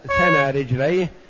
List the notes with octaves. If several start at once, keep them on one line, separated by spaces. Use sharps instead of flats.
C#5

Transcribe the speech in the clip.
ثنى رجليه